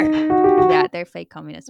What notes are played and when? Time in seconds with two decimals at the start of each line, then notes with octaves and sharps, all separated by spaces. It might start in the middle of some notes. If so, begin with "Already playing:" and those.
Already playing: D#4
0.30 F#4
0.44 G4
0.58 F#4